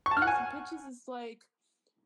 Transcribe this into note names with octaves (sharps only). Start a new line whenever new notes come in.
C#6
A5
F6
F#5
G#5